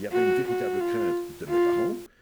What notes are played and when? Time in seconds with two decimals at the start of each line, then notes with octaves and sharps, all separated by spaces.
0.13 F#4
0.47 F#4
0.80 F4
1.49 F4